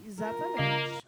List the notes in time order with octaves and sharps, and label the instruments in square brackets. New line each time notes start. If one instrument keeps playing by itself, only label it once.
[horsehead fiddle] F4 A#4
[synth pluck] C#3 D#5 C7 [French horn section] A#3